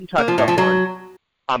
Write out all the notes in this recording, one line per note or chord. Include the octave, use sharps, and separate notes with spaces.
A#3
F3
A2
F3
F#3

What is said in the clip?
and touch someone. I'm